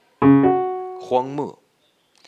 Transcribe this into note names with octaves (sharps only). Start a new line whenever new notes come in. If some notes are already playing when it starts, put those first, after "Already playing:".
C#3
F#4